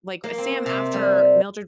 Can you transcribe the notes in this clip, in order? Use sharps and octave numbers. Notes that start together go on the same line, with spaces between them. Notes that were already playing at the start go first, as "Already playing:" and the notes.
A#3
C4
C3
G3